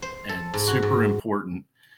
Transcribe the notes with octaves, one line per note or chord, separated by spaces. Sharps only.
C5
A4
G#2
F#4
G#2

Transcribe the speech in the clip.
and super important.